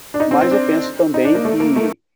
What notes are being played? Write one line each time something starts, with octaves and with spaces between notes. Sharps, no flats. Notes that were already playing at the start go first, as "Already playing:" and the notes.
D4
D#4
C4
C4
D4
D#4
D4
A#3
A3
A#3
A3